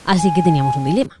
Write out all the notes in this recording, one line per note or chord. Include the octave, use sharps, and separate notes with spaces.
G#5